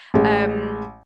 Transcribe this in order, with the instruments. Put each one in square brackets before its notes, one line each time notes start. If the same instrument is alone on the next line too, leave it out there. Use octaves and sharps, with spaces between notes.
[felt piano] A1 G#3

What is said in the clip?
Um,